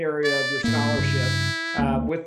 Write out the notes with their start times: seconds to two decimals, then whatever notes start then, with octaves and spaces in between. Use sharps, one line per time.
0.24 D5
0.64 A2 A#3 E4
0.98 G2 C#3
1.78 D2 A#3